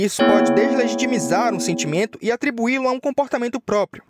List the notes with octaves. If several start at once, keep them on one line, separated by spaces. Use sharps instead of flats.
A#3 B3 E4 G#4 C#5 G5